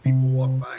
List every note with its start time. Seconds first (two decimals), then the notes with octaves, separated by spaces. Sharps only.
0.06 C3